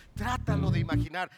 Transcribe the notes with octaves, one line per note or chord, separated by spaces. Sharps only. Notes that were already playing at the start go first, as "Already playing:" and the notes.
D1
F2 C#3
G1 A2 C#3 F#3
A#1 A#2 D4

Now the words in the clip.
Trátalo de imaginar.